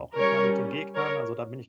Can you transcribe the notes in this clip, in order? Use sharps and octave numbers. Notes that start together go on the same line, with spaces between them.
G3 C#4 A#4 C#5
A#4 C#5